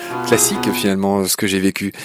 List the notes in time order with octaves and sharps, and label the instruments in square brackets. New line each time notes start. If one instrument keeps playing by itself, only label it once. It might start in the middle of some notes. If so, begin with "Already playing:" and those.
Already playing: [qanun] F4
[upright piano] B2 B3
[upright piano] C2 [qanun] G#4
[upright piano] B2 B3